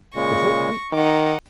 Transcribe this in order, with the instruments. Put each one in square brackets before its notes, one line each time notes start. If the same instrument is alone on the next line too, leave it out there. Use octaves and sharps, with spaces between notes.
[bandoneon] A#2 C#3 G#3 [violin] C#6 A#6
[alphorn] D#3 [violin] D#4 F#5 [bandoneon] D6